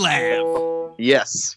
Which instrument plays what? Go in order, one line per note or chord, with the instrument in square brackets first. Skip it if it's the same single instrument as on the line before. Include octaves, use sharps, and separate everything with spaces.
[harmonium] E3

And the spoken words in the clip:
Lav. Yes,